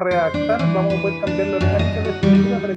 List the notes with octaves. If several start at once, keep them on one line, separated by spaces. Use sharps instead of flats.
C5
D4
E3
B4
D4
F#2
D#5
F#4
G3
D#4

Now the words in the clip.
a redactar vamos a poder cambiar la orgánica y la estructura para